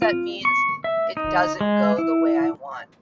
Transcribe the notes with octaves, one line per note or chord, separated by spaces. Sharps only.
F4
C#6
E5
D#4
G#3
E4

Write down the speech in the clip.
that means it doesn't go the way I want.